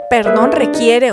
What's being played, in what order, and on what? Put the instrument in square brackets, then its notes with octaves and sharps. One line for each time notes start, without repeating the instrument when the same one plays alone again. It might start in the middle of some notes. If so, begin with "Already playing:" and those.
Already playing: [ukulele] D5 F5
[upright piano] A#3 [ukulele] G#4 B4 E5
[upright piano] A3
D4
D#4